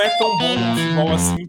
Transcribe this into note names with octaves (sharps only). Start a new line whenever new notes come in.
F5
A#5
B3
A#2
E3
F2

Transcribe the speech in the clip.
é tão bom no off-ball assim